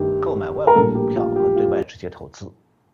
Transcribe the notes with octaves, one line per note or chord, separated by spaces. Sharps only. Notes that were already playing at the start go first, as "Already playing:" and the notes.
Already playing: G2 D#3 A3 G4
A#4
A#1 A2 G3 A#3 A4
G4
F4
G4
F4